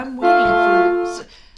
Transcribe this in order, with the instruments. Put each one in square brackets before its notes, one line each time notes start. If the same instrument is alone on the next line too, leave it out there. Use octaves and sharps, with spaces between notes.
[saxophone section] A3 F4